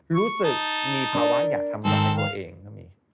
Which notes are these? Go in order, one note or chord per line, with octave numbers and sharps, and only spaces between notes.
C#6
D#4 A5
D4 A#4
G#2 D#3 C4 A4
F5